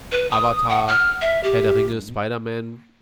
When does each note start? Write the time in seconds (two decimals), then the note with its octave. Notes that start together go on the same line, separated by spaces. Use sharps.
0.12 B4
0.31 D#6
0.69 F#5
0.88 F6
1.21 E5
1.44 G4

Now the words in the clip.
Avatar, Herr der Ringe, Spider-Man,